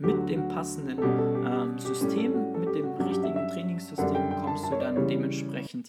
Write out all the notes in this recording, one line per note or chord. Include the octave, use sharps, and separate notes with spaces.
D2 D3 F#3 G4
F#4
F#4
A4
B2 G3 C#4 G4
A4
G4
G4
G4
A2 G3 C#4 G4
A4
F#4
A4
G4
F#4
G2 F#3 C#4 G4
G4
E5
E5
F#2 D3 G3 D4 F#5
G5
G5
A5
A5
C#5
D5
C#3 E3 G3 C#5